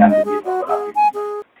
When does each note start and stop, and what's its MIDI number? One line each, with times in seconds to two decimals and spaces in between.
0.10 0.22 75
0.25 0.39 68
0.45 0.61 66
0.68 0.90 68
0.95 1.08 80
1.14 1.40 68